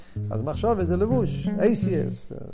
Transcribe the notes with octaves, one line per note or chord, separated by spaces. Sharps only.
G#2
E1
F2
G#1 C#3 F#3
F#3 G#3
A#2 F#3